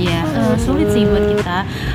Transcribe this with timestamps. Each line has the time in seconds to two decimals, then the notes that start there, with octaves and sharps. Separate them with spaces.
0.21 D#4
0.33 C#4
0.44 B3
0.55 A#3
0.66 F#3
0.78 G#3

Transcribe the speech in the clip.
iya. eh, sulit sih buat kita